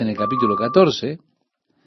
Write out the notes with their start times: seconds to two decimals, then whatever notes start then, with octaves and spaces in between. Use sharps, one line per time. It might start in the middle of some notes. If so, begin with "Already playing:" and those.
Already playing: G4 C5
0.18 D6
0.37 C#6
0.45 D6